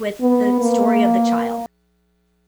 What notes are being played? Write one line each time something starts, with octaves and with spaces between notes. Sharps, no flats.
B3
A#3